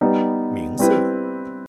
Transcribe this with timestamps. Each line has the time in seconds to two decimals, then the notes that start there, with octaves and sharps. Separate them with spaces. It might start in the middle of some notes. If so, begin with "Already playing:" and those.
0.01 G3 B3 D#4
0.79 G3 C4 E4 G4 B4